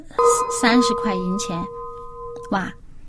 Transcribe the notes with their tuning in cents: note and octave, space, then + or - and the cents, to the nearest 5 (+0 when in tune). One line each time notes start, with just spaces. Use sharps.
A#4 +30 C6 -35 D#6 +0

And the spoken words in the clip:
三十块银钱，哇，